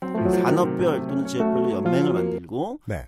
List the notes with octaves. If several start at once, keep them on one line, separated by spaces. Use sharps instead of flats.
F#3 C4
F3 A3
F#3
F3
D#3
C3
C3
A3
C#4
C#4
A3 F#4
F#4
F#3
F3 F4
F#3
A#3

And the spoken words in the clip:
음. 산업별 또는 지역별로 연맹을 만들고 네.